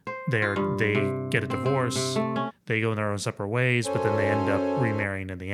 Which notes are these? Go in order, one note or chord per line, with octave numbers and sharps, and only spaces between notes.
C5
F4
G2
C3
C4
C4
C3
A3
C#4
F#2 C#4 A4 C5 C#5 G#5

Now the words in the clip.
there they get a divorce, they go in their own separate ways, but then they end up remarrying in the